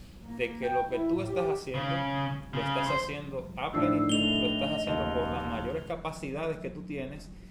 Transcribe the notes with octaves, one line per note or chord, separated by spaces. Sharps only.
A#3
G5
E4
A2
G4
C#3
C#3
C5
A2 D#3 F3 D4 D#4 E6 C7
A3 D#5 F7 G7
D#2 C#3 F3